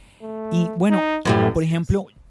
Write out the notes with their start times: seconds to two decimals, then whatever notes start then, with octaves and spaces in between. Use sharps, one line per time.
0.22 A3
0.90 D#4
1.25 F#2 A2 E3 G3